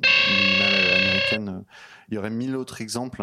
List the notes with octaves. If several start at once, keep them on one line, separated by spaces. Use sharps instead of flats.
C5 C#5